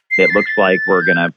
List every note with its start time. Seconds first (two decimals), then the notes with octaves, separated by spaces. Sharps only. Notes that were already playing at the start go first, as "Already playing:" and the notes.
0.11 C7
0.30 A6
0.38 C7
0.46 A6
1.02 G6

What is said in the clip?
it looks like we're going to